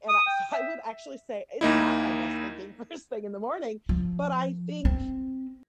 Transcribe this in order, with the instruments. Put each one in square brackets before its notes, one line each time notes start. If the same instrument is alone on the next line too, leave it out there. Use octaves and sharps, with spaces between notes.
[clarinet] D#6
G5
E5
[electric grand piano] D#2 A#3 D#4 E4
[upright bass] F3
C4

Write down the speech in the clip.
And I, so I would actually say it's not my best thinking first thing in the morning, but I think